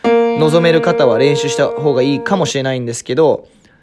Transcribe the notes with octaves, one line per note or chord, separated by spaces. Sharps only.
A#3